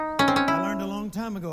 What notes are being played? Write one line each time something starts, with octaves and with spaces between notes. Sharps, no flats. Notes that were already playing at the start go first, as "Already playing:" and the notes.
Already playing: D#4
C#4
C4
C#4
E4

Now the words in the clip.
I learned a long time ago.